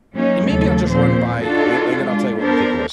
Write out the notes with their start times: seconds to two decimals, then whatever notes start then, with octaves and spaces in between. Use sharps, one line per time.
0.15 F#3 A#3 C#4 D#4
0.48 D#2 C#3 F#3 A3 A4
0.90 A#2 F3 C4 C5
1.40 D4 D#4 F4 F#4 A4
2.03 G#3 D4 F4
2.39 B3 D4 A4 A#4 C5